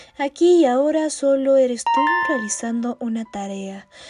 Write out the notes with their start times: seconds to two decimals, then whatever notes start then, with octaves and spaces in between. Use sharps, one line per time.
1.87 A#5
1.97 C6
2.07 A6